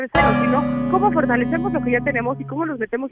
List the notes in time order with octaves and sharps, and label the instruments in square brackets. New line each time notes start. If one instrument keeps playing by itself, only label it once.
[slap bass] A1 G#3 [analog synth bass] C#3 [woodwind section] B3 [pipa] C#4 D5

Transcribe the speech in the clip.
de cero, sino cómo fortalecemos lo que ya tenemos y cómo nos metemos